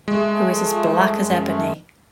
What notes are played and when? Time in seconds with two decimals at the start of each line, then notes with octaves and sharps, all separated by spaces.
0.07 G#3 A3
0.28 A3
0.48 A3
0.67 F3
0.87 A3
1.08 F#2
1.28 F#2
1.48 A3